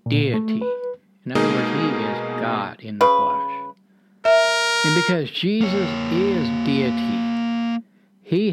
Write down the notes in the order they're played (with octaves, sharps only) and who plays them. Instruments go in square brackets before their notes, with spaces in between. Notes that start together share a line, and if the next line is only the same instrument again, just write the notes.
[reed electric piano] A#2
A3
B4
[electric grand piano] B2 G#3 A#3 D#4 G#4
[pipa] C#3 B4
[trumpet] A#4 [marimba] E5
[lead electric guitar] A#3 C#5